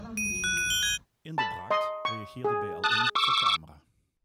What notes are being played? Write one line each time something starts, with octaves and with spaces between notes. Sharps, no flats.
D#7
F#6
D#7
G7
G#6
A5 B5
D#5 C6
C#6
G#4
A5 D#6 F#6
C#6 D6 E6